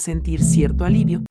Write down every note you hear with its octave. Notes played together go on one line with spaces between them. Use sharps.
C2
C3 E3 A3
C2
C3 E3 A3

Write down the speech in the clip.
sentir cierto alivio,